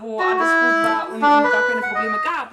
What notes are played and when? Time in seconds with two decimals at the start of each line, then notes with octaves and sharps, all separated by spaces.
0.19 F#4
0.39 E4
1.22 D4
1.44 B4
1.83 F#5
1.95 D#5